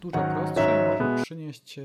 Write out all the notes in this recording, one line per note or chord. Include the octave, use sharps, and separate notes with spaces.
G#2 D#3 F#3 C#4 F#5
G#2 D#3 F#3 C#4 E5
B2 G#3 B3